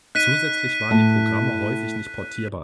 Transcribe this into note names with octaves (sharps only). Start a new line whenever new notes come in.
D#4 F#6 B6 D#7
A2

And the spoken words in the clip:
Zusätzlich waren die Programme häufig nicht portierbar.